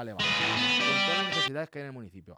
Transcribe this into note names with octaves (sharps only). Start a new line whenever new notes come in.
G#3 B4
A2 E3
B3
G4 D5
G4